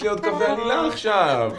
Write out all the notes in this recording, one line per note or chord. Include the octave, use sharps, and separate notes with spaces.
E4
D4
A#4
C#4
A#3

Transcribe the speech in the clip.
לי עוד קווי עלילה עכשיו?